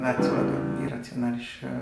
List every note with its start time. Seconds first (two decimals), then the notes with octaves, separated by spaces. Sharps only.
0.06 A4
0.16 E2 C#3 E3 G3 B4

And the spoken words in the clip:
látszólag irracionális